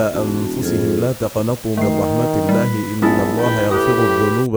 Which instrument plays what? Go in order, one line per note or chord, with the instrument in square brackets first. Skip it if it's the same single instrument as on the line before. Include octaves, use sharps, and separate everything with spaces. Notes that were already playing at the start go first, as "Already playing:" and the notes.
[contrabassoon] E1 [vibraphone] F#4 A5
[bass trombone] F2 [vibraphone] F4 G#4 A4
[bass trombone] D#3 [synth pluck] A3 C7
[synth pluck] G3 [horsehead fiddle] B4
[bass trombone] A#1 [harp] G#3 E4 A4 [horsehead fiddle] B3 [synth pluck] C#4
[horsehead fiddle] B4 G5
[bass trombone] A2 [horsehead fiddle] G4 B4 [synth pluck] D#6